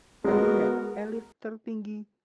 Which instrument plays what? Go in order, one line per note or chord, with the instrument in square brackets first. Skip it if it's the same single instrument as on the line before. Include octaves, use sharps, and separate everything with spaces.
[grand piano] G#3 [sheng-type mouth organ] B3 F#4 A#4